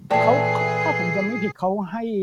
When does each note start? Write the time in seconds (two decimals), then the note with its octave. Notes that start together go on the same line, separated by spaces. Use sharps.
0.11 A#2 E3 A3 G#4 D5 G5 A5 C7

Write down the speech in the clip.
เขาถ้าผมจำไม่ผิดเขาให้